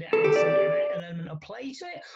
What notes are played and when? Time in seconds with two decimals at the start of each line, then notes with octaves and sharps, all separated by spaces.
0.13 A4
0.24 G4
0.36 D5